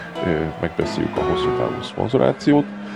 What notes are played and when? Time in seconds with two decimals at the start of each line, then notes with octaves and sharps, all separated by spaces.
0.15 E4 B4 F#5
0.81 G#2 F3 E5
1.16 D2 F#3 F#4
1.44 B2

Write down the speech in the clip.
ö, megbeszéljük a hosszú távú szponzorációt.